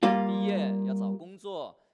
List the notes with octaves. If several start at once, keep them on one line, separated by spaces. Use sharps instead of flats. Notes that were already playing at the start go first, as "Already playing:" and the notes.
G3 A#3 F4